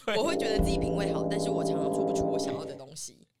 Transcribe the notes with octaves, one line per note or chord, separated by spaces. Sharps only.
A1 G2 G#3
E3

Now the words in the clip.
我会觉得自己品味好，但是我常常做不出我想要的东西。